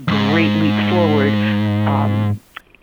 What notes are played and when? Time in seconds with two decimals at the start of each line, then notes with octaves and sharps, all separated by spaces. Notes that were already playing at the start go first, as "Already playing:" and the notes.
0.08 F2 G#2